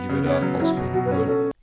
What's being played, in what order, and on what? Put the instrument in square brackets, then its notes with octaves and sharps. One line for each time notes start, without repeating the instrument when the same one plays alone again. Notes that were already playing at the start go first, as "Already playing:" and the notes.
Already playing: [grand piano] B3
C#3
[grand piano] B3 [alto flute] C#4
[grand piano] F#3
[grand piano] F#3 [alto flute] E4
[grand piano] B2
[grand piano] B2 [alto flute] F#4
[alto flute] B4
[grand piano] C#4
[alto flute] A4
[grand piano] C#4 [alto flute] A4